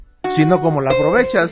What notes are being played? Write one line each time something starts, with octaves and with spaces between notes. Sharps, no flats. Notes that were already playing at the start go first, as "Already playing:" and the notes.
F#4
C5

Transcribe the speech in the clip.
Si no, como la aprovechas?